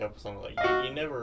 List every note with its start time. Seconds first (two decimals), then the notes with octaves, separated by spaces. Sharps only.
0.57 F5
0.61 D#5
0.64 F#4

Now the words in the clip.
up with someone like you, you never